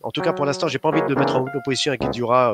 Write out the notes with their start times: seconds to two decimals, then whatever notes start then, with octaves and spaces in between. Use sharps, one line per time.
0.20 F#3 G5
0.92 F#3 A#3 G#4 B4 C#5 D#5
1.16 C#3 E3 A#3 C4 D4
1.47 F5
2.01 C#2 B3 C4